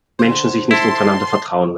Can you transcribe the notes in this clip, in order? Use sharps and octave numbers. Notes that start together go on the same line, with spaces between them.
D3 C5
E4 A5 C6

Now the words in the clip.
Menschen sich nicht untereinander vertrauen.